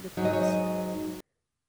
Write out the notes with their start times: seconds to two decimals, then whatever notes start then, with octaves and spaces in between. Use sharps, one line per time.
0.17 G#2 F#3 D#4
0.25 D#5
0.33 C#5
0.42 D#5